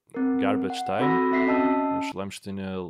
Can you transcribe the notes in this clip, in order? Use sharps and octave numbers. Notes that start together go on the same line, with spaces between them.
C4 A#4
F#5
C4 F#4 A4 B5 E6 A#6
C4 F#4 E5 B6 C7
C#4 D#5 A5 E6